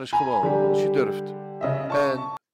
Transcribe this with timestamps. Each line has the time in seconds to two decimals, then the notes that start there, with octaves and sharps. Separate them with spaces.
0.13 G#5 A#5 B5
0.43 D3 G3 G4
1.61 C#3 D#5 E5
1.90 A5 C#6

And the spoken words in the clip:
eens gewoon, als je durft. En